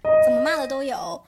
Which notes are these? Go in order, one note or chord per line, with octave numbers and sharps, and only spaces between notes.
D#5